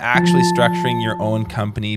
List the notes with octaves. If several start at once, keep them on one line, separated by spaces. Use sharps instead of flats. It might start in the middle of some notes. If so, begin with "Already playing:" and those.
F3 A5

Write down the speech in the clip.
actually structuring your own company,